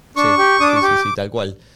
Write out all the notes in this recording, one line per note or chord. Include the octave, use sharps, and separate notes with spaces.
D4 C#6
G4
D4 D#6
D6
C#6
G4 D6